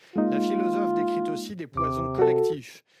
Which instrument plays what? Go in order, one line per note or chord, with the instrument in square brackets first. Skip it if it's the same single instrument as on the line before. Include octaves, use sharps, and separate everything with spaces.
[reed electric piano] G#3 A#3 D#4 [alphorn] F4
[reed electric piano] D#2 D6 [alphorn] C3
[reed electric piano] F#4 A4